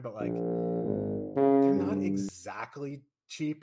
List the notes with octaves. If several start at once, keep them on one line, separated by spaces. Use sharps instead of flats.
A#1
G#1
C#3
G2